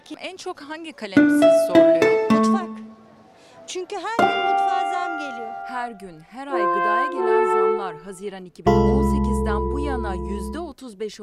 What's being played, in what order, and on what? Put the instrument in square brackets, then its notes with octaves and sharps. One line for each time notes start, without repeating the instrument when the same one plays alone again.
[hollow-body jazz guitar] D4
E5
E4
A4
A3
[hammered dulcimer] G4 F5
[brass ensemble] F4 C5
F#4 A4
[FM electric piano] C2 G#3 F4 A4 B5